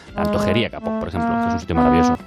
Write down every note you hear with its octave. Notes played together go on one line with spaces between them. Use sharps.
G#3
A3
A#3
B3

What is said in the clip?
Antojería Capoc, por ejemplo, que es un sitio maravilloso.